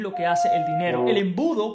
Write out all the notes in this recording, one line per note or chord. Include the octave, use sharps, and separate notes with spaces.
F5
B2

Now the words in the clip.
lo que hace el dinero. El embudo